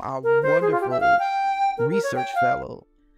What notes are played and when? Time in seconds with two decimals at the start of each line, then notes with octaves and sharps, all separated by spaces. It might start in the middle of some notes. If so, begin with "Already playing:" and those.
0.23 A#4
0.43 C5
0.62 G#4
0.72 F4
0.81 G4
0.91 E5
1.00 F5
1.19 G5
1.78 A#4
1.90 A#4
2.03 C#5
2.16 G5
2.35 F5